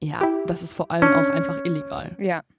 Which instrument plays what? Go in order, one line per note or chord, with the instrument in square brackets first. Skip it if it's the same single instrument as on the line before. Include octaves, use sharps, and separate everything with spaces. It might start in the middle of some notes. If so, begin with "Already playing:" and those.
[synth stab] E4 G4
[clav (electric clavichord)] C#4 [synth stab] D4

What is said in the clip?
Ja, das ist vor allem auch einfach illegal. Ja.